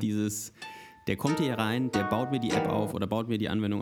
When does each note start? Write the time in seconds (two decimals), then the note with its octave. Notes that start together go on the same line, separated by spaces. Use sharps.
0.62 A5
1.27 D#4 A4 A#4
1.93 D#4 F#4
2.50 D#3 E3 G3 A#3 B3